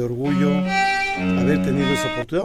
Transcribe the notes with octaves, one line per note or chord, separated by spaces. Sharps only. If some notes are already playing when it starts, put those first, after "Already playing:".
F#3
G4
F#2
D#4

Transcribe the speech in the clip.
orgullo haber tenido esa oportunidad,